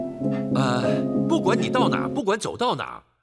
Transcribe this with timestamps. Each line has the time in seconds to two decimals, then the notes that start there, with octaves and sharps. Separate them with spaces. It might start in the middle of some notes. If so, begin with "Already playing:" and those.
Already playing: E5
0.20 C#3 G#3 C4
0.51 C#3 G#3 C4
0.82 C#3 G#3 C4 D#5
1.14 C#3 G#3 C4
1.46 C#3 F#3 A3 C4
1.78 C#3 F#3 A3 C4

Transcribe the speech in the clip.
呃，不管你到哪，不管走到哪，